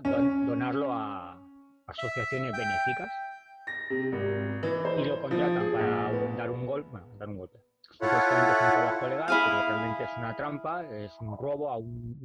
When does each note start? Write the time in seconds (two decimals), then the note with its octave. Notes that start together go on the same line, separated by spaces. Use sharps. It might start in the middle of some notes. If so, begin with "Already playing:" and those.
0.05 C#4
1.98 E5
2.53 G5
3.67 A#6
3.90 C3
4.12 G#1
4.63 E3
4.85 C5
5.31 F3
5.60 G#4
5.79 A#1
6.13 B3
8.02 E4 F4 A4 C#5 F#5
9.28 E4 G#4 F5